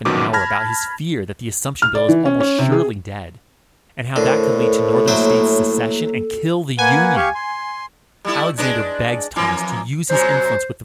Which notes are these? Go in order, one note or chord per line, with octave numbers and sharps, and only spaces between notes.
A#1 F#2 B2 D#3 D6
A5 B5 F6 G#6 A#6
F6
D5
E3
C#4
C#4
C3
G#4
A2 D3 A4 A#4 C5
F#3 A#3 C5 E5
A#3 B4 F#5 G#5
G4 F5 C#6
C6
G3 A3 E4
G#3 D4 B4
F2 E3 A#3
F#2 B2 F#3 C5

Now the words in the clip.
an hour about his fear that the Assumption Bill is almost surely dead, and how that could lead to Northern states' secession and kill the Union. Alexander begs Thomas to use his influence with the